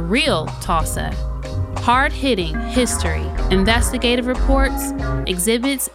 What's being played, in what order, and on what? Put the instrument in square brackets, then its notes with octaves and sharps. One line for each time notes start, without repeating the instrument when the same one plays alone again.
[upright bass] B1
A#1
G1 F2
C#3 B3
F#2
D#3
[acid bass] A#3
B1
D#2
F1
C#3
E2
B1
G1
C#4
C3